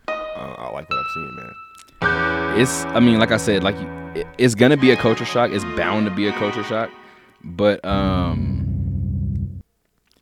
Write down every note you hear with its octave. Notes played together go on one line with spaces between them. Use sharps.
D#5
E6
E2 E3 C#4 D6 F#6 G6
D3 F#3 D#5 G#5 C6
A3 F4 D#5
G#3 B3 D#4 F#4 G5 B5
D#1 C2 F#2 C4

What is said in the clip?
Uh, I like what I'm seeing, man. it's i mean like i said like you it's gonna be a culture shock it's bound to be a culture shock but um